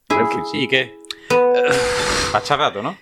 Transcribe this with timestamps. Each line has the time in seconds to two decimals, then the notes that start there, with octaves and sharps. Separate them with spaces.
0.10 E4 G#4
1.30 B3
1.99 A5